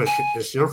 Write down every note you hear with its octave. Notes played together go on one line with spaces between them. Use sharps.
G#5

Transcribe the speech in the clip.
el, señor